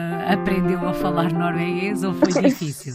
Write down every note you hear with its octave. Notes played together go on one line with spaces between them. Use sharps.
G4
F3
F3
F4
D4
D3
E4
G4
F3
F3
C3
F3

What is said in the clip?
aprendeu a falar norueguês ou foi difícil?